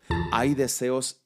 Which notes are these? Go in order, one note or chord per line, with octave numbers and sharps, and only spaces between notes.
F2 A5